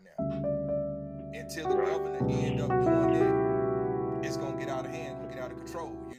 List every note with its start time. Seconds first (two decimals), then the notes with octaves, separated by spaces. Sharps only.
0.18 D2 C#3 G3 E5
0.44 D5
0.68 D5
1.65 F#4
1.70 G4
2.20 C#2 B2 F#3
2.70 F#4
2.86 E4
3.03 F#4
3.21 G4